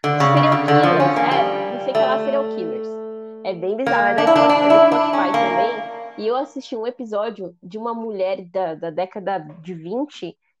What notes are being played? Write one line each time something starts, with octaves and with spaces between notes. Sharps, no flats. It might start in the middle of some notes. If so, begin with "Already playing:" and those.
D3
C#3
C#3
D3
D3
F3
C#4
A#3
G3
A3
A#3
D4
E4
D4
D4
E4
D4
C#4
A#3